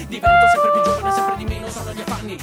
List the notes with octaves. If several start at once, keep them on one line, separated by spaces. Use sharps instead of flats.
F5
D5
G4